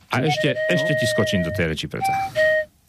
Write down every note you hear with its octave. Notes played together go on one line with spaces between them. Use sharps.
F#5
D#5
D5
D#5
G5
D#5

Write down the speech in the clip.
A ešte, no? ešte ti skočím do tej reči preto.